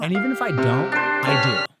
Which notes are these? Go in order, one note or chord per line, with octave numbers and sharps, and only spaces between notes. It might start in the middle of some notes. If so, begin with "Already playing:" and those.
G4 F5
C3
D4 C5
C#4 G4 C#5 F6 B6